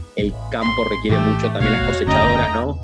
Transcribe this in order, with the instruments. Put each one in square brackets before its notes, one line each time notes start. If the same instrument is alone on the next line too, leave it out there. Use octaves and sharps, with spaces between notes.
[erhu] C6
[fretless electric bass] A2 E3 [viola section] A3 [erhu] G4
[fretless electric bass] B2 A3 B3 [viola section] F#4 C#5 [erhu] F5
[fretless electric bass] F#1 D3 C#4 [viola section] A3 D#5 G5 [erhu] A#5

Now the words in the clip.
el campo requiere mucho también las cosechadoras, ¿no?